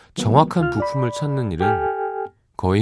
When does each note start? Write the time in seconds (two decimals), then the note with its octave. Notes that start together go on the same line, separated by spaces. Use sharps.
0.17 D#3 F#3 A#3 B3
0.59 C#2 F4 F6
0.80 D5 B5
1.60 G4 A4 G5 G#5 F6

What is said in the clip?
정확한 부품을 찾는 일은 거의